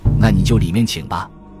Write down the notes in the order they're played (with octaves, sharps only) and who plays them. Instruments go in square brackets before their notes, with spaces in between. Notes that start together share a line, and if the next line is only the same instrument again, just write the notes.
[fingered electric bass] G#1 A#2 D3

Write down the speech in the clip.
那你就里面请吧。